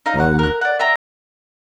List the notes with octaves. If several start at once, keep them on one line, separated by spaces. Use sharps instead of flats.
D#4 F5
F#5
A#4 F#6
D5 F#5
E5 G5 A#5